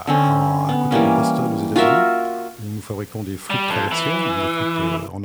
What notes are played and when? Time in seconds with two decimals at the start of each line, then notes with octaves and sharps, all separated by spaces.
0.07 D3 C4 C#4
0.69 B3
0.91 E3 G3 A#3 C#4
1.76 F4 F#4 A#4 E5
3.50 G3
3.70 F2
3.92 E3